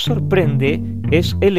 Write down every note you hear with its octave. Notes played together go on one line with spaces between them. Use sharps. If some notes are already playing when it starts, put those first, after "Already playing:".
F#1 D3
C3 A3
G1 A#3
F2 A#2
F2